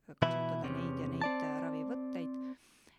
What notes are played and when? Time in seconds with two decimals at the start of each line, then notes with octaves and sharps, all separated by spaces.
0.22 B2 E3 E4 E5 B5
0.64 E2 C3 C#4
1.21 C4 D5 A5